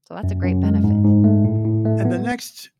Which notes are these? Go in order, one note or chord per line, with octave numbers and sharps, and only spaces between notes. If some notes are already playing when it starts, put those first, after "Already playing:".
F#2
F#2
G#3
G#2
G#2
A3
A2
A2
A3
B3